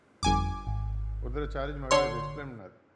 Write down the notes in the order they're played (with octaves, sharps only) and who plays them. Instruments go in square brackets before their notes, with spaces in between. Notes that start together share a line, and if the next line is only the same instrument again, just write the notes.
[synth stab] G1 G#5 D6 [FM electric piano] F2
[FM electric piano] G#1
[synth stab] D3 C#5 C6